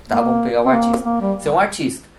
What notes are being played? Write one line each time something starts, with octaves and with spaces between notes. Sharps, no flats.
A#3
C4
A#3
A#3
G3